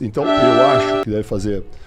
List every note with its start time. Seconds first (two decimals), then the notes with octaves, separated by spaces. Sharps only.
0.21 D4 G4 E5